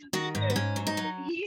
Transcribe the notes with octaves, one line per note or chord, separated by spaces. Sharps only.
D#3 F#4
G#2
B3
G#2 C#4
F#3
D#4
F#3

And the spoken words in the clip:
what he said. He